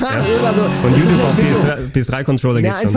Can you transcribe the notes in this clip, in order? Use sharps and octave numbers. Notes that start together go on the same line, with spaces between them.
F2 F3
C#3 F#3
F#2
C#3
F2
D3
F2 F#3
C#3
F#2
D3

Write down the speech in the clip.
Ja, also, Von YouTube auf Entwicklung. PS3, PS3-Controller Ja, geht's schon.